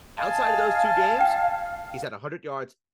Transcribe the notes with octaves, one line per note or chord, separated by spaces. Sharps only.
D#5 F5 G#5 A5
G5